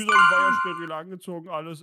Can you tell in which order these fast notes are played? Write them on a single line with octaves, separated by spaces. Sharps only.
D6 F#6 C6 F6